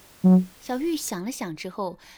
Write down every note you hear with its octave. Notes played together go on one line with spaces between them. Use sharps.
F#3